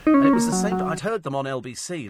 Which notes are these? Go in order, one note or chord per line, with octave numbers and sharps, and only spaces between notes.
D#4
C#4
C#4
A#3
F#3
F#3